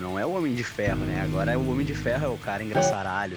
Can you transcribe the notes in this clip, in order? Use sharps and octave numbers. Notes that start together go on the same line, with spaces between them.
G#1 B2 D#3
D3 E3 F3 G4 C#5 F#5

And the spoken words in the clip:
não é o Homem de Ferro, né? Agora o Homem de Ferro é o cara engraçaralho,